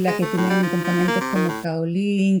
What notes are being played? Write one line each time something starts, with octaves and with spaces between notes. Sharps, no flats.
G#3
A3
A2
G3
F3
F3
A#3
C3
D#3
A2